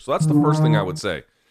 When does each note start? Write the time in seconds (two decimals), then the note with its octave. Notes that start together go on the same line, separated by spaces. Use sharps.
0.20 D#3
0.30 D3
0.40 D#3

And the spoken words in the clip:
So that's the first thing I would say.